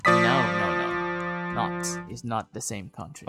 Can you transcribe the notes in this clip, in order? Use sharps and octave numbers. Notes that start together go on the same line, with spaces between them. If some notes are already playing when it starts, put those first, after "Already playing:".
F3 D5 D#6 B6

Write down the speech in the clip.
no, no, no. Not. It's not the same country.